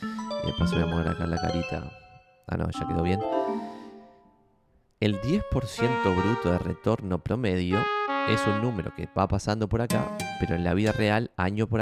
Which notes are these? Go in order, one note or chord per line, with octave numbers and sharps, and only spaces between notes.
A3
B5
D5
G7
F3
G#4
G6
E6
F#5
C5
E7
C4 D4 G5 E6
A4 G5
D#4 E4 C5 E5 F5 A5
D4 G4 F5 B5
A3 A#3
C#5
A#3 A#4
G4
G#4
C#4
G#3
G5
C5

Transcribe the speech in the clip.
Y de paso voy a mover acá la carita. Ah, no, ya quedó bien. El 10% bruto de retorno promedio es un número que va pasando por acá, pero en la vida real, año por